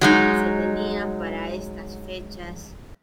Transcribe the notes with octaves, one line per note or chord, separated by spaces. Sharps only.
F#3 G#3 D#4